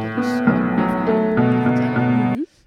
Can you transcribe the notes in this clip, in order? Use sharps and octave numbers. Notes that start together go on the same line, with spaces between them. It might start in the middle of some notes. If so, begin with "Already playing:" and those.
Already playing: A2
B3
B1
F#3
A3
B2
B2
B2